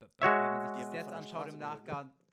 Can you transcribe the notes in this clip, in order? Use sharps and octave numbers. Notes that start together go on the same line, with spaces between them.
G#3 F#4 C#5 E5